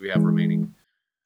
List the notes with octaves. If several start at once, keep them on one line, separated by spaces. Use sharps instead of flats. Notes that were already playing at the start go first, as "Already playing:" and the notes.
E3 G#3